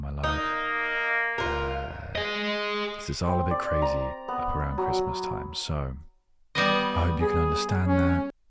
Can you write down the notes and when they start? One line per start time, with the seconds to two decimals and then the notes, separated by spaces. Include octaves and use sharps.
0.24 A#3 D#4
1.38 F4 A#4
2.16 G#4 D#5
3.28 C4
3.51 D5
3.82 A#5
4.28 B3
4.78 F#3
6.55 G3 B3 D#5
7.21 G#4
7.87 C#4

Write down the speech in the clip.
my life. Because uh, it's all a bit crazy up around Christmas time. So I hope you can understand that.